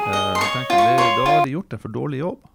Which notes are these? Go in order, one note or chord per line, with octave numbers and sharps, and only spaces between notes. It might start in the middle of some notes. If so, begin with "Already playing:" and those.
Already playing: G#4
D#5
C6
C#5 C#6
F4
C#6
C#5 C6
F4